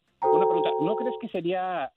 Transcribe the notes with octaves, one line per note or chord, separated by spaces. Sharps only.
F#4 A4 C5 G5 A#5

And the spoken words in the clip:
una pregunta, ¿no crees que sería